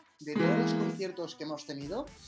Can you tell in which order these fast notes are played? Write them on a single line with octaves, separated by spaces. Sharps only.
G#3 E3 A#3 B3